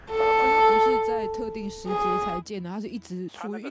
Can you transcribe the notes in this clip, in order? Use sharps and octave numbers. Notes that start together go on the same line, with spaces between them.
A4
G#4